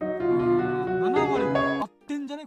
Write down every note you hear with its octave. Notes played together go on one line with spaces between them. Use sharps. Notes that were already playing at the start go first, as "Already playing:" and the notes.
F#3 D#4
F4
B2
F4
F#3 F#4
F#3 F#4
C#3 G#4
B4
C#3
C#5